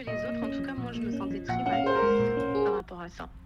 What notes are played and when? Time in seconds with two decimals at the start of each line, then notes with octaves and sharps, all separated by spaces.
0.07 A#2 D#5
0.24 A#3
0.42 C#4
0.59 F3
0.78 A#2
0.95 A#3
1.13 C#4
1.31 F3
1.48 A#2 F#5
1.66 C#4 F#5
1.72 F5
1.84 G#4 C5
1.95 A#4
2.02 G#3
2.20 A#2
2.37 C#4
2.55 G#4